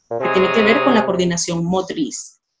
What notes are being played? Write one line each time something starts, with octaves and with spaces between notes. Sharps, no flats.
A#2
C3 G#3 C4 D#4 G#4 C#5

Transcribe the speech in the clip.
que tienen que ver con la coordinación motriz